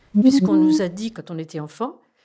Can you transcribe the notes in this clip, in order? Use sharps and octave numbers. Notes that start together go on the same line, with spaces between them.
G#3
C4
C#4
F#3
D#4